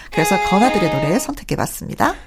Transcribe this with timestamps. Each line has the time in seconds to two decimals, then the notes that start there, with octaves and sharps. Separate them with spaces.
0.13 G#4 F5
0.64 D#4